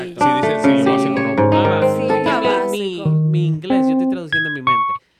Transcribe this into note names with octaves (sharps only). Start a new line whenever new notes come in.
D4
A3
C#3
G4
C#5
G#2
D#4
D#3
C4
A4
E4
B3
D#3
C4
G#6
C#6